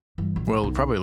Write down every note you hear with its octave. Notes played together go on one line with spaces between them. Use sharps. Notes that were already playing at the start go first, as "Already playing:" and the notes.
G2 E3
A#1
B1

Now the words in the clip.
well, probably at